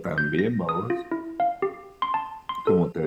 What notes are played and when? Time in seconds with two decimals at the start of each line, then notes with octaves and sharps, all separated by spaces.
0.18 G6
0.39 A#6
0.69 D#6
0.90 F4
1.11 E4
1.40 F5
1.62 G4
2.02 C6
2.14 A5
2.49 C6
2.67 A4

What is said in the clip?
también, vamos. Como te